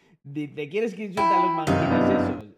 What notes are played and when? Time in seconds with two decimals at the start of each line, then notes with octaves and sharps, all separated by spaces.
1.17 E4 G5
1.67 G1 F#2 C3 D#3 D#4
1.91 B3 D4 E4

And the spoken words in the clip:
Dice, ¿quieres que insulte a los manginas esos?